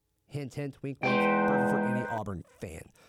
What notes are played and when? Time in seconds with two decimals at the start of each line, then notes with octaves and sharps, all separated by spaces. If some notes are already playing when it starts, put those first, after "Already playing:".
1.03 E2 G#3 D#4 B4 C5 G5 C6